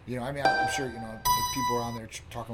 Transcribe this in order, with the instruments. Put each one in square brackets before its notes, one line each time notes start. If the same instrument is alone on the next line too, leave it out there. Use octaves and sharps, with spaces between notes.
[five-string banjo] G5
[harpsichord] B5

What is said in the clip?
You know, I mean, I'm, I'm sure you know if people are on there talking